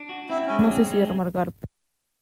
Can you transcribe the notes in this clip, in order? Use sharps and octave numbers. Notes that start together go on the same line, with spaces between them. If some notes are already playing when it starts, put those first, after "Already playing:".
Already playing: D4
F#4
C4 E4
G#3 C#4
D4
C4
G#3